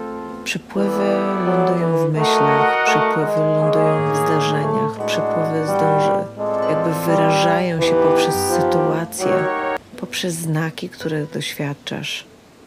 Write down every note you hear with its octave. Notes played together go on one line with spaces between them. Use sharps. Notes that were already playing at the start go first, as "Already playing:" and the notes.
Already playing: C4 F4 A4
E3 G3 B3 E4 A4 D5
F#3
E3
A3 F#4 A#4 D#5 F#5
A3
G#3
A#3 D#4 G#4 C#5
A3
G#3 D4 F#4 B4 D5 F#5
G3
G#3 C4 F4 A4 D5
G3
E3 B3 D#4 G4
F3
F#3 D#4 G4 A#4 C#5 F#5